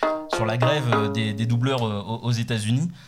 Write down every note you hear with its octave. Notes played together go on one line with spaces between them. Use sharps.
D#3
F3
D#3
C#3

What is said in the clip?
sur la grève des, des doubleurs euh, aux aux États-Unis.